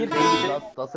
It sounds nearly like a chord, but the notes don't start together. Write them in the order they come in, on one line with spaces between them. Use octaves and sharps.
E4 A3 B3